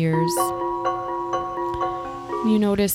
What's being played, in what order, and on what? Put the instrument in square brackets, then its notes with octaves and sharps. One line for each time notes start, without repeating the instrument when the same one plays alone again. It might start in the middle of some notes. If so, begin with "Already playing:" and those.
[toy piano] F4
C5 F#5 C#6
F4
C5 F#5 C#6
F4
C5 F#5 C#6
F4
C5 F#5 C#6
C#4
F4 G#4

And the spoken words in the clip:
ears. You notice